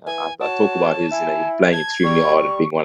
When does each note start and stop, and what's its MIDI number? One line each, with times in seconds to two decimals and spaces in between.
0.06 0.29 52
0.06 0.34 80
0.40 0.95 66
0.40 1.06 73
0.40 1.48 81
1.11 1.77 64
1.11 1.51 80
1.72 1.93 81
1.72 2.33 92
2.04 2.60 55
2.04 2.68 85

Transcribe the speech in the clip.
And I, I talk about his, you know, him playing extremely hard and being one